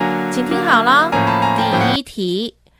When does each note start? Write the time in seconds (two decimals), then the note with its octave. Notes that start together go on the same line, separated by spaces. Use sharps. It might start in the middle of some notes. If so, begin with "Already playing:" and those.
Already playing: D3 F#3 A#3 G#5 A#5
0.51 D3 F#3 A#3
1.12 A2 F3 A#3 C#4 G#5 A#5
1.27 A5 B5
1.42 G#5 A#5
1.58 G5 A5
1.72 A2 F3 A#3 C#4 G5
1.81 F#5